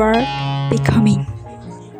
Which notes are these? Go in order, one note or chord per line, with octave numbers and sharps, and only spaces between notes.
C#3 G#5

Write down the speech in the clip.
are becoming.